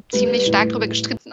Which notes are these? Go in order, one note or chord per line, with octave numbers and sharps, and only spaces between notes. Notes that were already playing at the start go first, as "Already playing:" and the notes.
G3 B4
A2